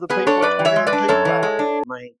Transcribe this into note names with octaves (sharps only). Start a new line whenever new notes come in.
B3 G#4 B4
D4 A4 C#5
F#2 B4 D5
E3
C#5 E5
G#3
B4 D5
D4
F#2 A4 C#5
E3
G#3
D4